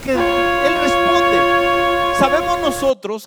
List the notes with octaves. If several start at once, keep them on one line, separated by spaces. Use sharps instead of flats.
F4 C#5